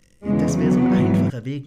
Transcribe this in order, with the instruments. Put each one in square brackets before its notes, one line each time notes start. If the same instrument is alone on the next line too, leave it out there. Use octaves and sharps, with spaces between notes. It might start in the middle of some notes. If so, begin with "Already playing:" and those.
[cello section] E2 C#3 E3 G#3
F#3 B3
G#2 E3